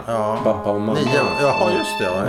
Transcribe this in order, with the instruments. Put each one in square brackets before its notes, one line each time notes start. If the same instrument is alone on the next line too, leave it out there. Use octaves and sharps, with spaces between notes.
[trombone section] G#3
[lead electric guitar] A5